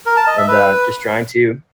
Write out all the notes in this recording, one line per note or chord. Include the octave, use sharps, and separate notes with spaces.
A#4
A5
D#5
E5
B4